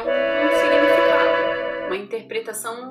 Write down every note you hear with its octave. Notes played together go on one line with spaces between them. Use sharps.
E4 B4 C#5 D5